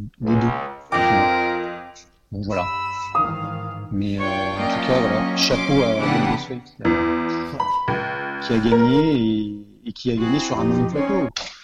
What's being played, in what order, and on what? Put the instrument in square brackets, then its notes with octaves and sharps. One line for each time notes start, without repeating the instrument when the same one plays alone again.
[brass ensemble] C#2
[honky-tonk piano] F2 D6 [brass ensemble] C4 F4 [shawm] A#4 [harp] G5
[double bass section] G2 [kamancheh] B5 E6
[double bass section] G#2 D#3 E3 [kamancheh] F5 [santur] D#6
[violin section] D4 F4 G5 [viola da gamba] C#5
[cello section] F#3 C#4 [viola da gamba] A#3 D#5
[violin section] C6 D6
[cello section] C#3 B3 B4 [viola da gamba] E3 D4 [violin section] G4 F#5
[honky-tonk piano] E2
B5
C#2
A#4
[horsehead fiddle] C4 E4 [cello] F#4 G#4
[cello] F2 D#4 [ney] G4
[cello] C4 D#4 [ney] C#4 [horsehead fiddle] C#5